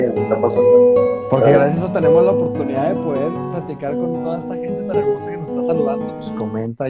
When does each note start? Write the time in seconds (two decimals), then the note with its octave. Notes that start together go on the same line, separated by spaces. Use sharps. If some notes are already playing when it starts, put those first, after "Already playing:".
Already playing: G#3 B3
0.16 A2 G#4
0.43 A2
0.56 B4
0.70 B3
0.96 A2 C#5
1.23 B3
1.36 F#5
1.49 F#3
1.76 A2 D#5
2.02 A2 B4
2.29 B3
2.55 C#3 D#4
2.75 C#4
2.81 B3
2.95 E4
3.09 F#3
3.15 F#4
3.35 C#3
3.61 C#3
3.88 B3
4.14 D#3
4.40 B3
4.68 G#3
4.94 D#3 G#4
5.20 D#3
5.48 B3
5.74 A3
6.00 D#3
6.26 A3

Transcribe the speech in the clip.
nos está pasando? Porque gracias a eso tenemos la oportunidad de poder platicar con toda esta gente tan hermosa que nos está saludando, pues comenta,